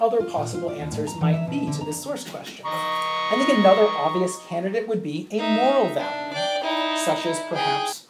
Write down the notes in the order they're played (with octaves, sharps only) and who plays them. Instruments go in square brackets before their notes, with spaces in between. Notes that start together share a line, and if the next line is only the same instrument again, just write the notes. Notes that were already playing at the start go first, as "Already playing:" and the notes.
[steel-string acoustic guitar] F4
A#2
F4
D5
D#2
A2
A#5
E3
E5
B2
D3
A#5
[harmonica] D#5 A#5 C#6
[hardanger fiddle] D#4 E5
D4
D5 G5
D#4 E4
E4
G#4 G5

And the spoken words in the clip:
other possible answers might be to this source question. I think another obvious candidate would be a moral value such as perhaps